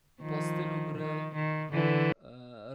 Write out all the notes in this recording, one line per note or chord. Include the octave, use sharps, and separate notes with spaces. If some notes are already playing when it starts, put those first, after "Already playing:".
D#3 F3
D#3
D#3
D3 E3